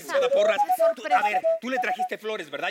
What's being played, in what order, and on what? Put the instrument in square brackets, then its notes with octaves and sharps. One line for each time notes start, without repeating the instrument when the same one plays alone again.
[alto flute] C#5
B4
C#5
D#5
E5
G#5
F#5
E5
F#5
G#5
F#5
E5
F#5
F#5
F#5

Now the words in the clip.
licenciada Porras. ¿Qué Tú- sorpresa? a ver, tú le trajiste flores, ¿verdad?